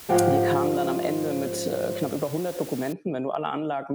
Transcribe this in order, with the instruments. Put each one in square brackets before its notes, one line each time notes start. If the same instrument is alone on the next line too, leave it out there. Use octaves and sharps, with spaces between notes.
[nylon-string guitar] G#2 F3 G4 F#5